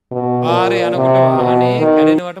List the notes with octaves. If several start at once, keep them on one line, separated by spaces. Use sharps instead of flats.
B2
A#2
C3
B2
D#3